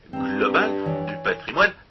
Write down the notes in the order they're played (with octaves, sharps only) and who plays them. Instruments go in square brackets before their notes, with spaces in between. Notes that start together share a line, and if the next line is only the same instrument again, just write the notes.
[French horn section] G2 [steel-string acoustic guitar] C4 A#5
[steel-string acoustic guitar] E3 C#5 D5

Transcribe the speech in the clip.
globale du patrimoine